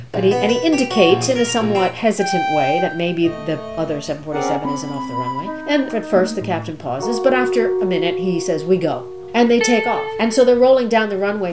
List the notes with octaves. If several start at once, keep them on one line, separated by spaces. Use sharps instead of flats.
A#1
B3
B4
G4
F#4
A#1
D#6
A#4
A#5
A#1
C4
G5
A3 D#5
C4 C#4 G#4 A#4 D5 F#5
C4 B5
D#4
A3 A#3
A2
A#3 F#4
A4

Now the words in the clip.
But he, and he indicates in a somewhat hesitant way that maybe the other 747 isn't off the runway. And at first, the captain pauses, but after a minute, he says, We go. And they take off. And so they're rolling down the runway.